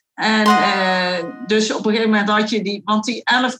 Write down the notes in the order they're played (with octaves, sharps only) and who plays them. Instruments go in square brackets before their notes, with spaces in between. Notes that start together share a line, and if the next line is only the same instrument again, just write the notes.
[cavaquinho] D#5 F#5 C6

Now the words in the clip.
En uh, dus op een gegeven moment had je die, want die